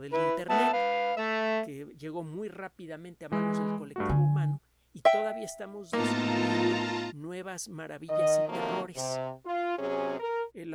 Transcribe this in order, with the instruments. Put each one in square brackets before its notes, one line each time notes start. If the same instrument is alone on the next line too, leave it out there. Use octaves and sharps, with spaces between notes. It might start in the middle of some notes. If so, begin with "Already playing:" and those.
[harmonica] E4 B4
B3 E5 A5
B4 F5
A3 E5
[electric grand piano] E3 G#3 E4
G2 A3 F#4
[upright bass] D3 [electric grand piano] G#5
[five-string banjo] E5 G5
[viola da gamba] A2 B3 D#4 [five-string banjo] A#3 [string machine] F4 A5 A#5
[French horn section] D#3 D#5
C3 D#3 F3 F#3 A3 A#3
C3
F4
C3 F#3 C#4 G#4
A#4